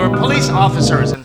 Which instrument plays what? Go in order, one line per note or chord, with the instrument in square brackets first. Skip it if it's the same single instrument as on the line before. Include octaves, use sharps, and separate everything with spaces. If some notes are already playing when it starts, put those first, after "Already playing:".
Already playing: [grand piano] B1 A#2 G3 B3
[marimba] B2 D3
C#3
B2 D3
[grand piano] C#2 B2 A#3 D4
[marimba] A#2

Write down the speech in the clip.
were police officers and